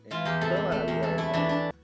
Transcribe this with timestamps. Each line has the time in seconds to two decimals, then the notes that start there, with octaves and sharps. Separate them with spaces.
0.11 E3 F4
0.25 E2 G4
0.41 C3 A4
0.56 C3
0.72 A3
0.88 E2
1.03 E3 A4
1.18 A3 E4
1.34 E3 D4
1.49 D4